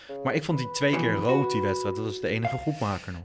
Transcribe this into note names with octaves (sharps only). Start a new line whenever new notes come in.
C#3
B4
B2 E3 F3
F#4
F5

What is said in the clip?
Maar ik vond die twee keer rood, die wedstrijd. Dat was de enige groepmaker nog.